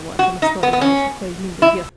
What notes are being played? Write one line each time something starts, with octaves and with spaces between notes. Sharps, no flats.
F#4
D#4
B3
B3
C#4
E4